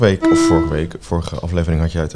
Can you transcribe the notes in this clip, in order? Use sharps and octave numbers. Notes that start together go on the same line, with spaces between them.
E4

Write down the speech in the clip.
week, of vorige week, vorige aflevering had jij het